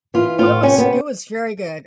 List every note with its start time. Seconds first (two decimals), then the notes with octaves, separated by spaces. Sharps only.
0.14 E3 F4
0.38 A2 F4
0.63 C3 C#4
0.78 B3